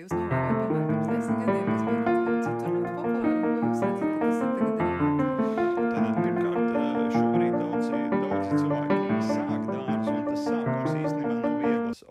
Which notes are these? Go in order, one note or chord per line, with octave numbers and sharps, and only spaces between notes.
F2
C3
A3
D#3
A2
A#3
A2
G3
A2
A#3
F4
A#3
A#2
F3
F4
A#3
D#4
A#3
A#2
G3
D#4
A#3
C4
A3
F2
D3
C4
A3
F4
A#3
A2
F3
F4
A#3
D4
A#3
A#2
F3
D4
A#3
D4
G3
G2
D3
D4
G3
A2
D4
A2
G3
A2
D4
D4
A#3
C3
D#3
D4
A#3
D4
A#3